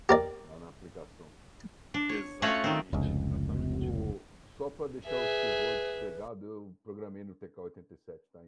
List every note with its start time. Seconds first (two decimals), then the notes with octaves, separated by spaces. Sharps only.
0.09 G4 A#4 D5
1.94 D4
2.09 C#5
2.42 A3 C#4 F4 F#4 C#5 F#5
2.64 D#3 C4
2.93 F1 C#2
5.07 G#4 B4 E5